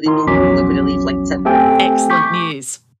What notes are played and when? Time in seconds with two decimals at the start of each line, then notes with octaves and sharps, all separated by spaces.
0.06 D#3 D#4 C6
0.27 A#1 E2 F#3 C#4 D6 B6
1.45 A3 C4 G4 A4 G5 G#5
2.10 C#6 D6 G6 B6